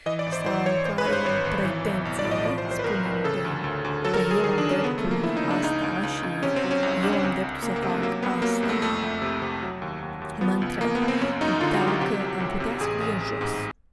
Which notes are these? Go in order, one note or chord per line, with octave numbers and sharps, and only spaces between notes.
E3 D#5
D5
G#1
C5
E3 C5
E3 C#5
G#1 C5
B4
G2 C#5
C5
G#1 C#5
G#1
E3
B1
B1
D5
A2
D#5
F3 D5
C5
C2
C5
B4
C2 A#4
C2
C#3 A4
D2
D2
D2
F#3 A4
A#4
A4
F#3
G#4
D#3 G#4
D4
F#3
C#4
C#3 B3
A3
F3
A#3
F3 E4
D#4
C#3
D4
C#2 D#4
C#2
C#2
C#2
C3 C#4
C4
F#3
C#4
C2
C2 D4
C#4
C#2 C4
C#2
C#2 A#3
A#3
C3
A3
F#3 A#3
C2 B3
F#3 A#3
C2
A3
F2 A3
F2
C3
C3
F#3
D#2
D#2
D#2
F3 B3
C#2
C#2 A#3
B3
C#2
C4
F#2 C#4
F#2 D#4
D3 F4
F#4
F#3
G4
C3 G4
C2
C2
C3
A1 G#4
A1
A1
G#2